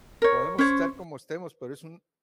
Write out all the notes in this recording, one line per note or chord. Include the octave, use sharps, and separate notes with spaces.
A#4 C#5
C#4 C5 C#5